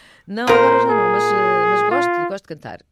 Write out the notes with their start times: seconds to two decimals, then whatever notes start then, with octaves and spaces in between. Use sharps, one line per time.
0.47 A#2 A#4 C5
0.90 G#4
1.91 F4